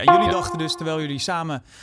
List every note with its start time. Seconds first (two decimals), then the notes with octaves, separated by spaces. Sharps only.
0.08 F4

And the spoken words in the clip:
En jullie Ja. dachten dus, terwijl jullie samen